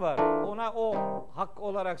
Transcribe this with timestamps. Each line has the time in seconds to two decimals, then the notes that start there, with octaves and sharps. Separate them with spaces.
0.17 E3 A3 D4 F4 A#4
0.92 C3 D#3 G3 C4 D#4